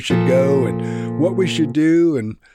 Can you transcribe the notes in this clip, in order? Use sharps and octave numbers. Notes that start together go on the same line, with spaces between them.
A#2 F3 A4